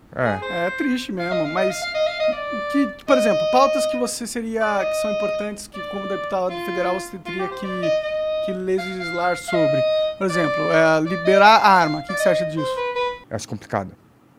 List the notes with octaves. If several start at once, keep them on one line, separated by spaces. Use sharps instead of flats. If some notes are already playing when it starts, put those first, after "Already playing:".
G#4
C5
F5
D#5
F5
D#5
F5
F5
D#5
F5
D#5
D5
D#5
D5
D#5
D5
F4
F4
G4
C5
D5
D#5
D#5
F5
F5
F5
D#5
D5
D5
D#5
F5
D5
D#5
C5
B4
B4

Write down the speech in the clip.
é, É triste mesmo, mas que, por exemplo, pautas que você seria que são importantes que como deputado federal você teria que que legislar sobre. Por exemplo, é, liberar a arma. O que, que você acha disso? eu acho complicado.